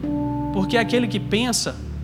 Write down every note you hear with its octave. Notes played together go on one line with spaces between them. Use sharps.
D4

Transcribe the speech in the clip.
Porque aquele que pensa